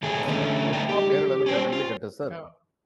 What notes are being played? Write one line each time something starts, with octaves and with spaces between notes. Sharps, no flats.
G#2 D#3 A3 A#3 G#4
D3 A3 C#4
A#3 D#4 E4 A#4 D5 G5
G4
C#4 C5
F4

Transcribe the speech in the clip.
ஆமா இருக்கும். கேரளால. ஃப்ரெண்ட்லி கண்டஸ்ட் இருக்கும்.